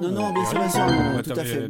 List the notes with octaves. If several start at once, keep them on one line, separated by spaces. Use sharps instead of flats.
G#5
A#5 C6
F4
C3 B4 F#5 A#5 G6
D2 C3 G6 C7
A#2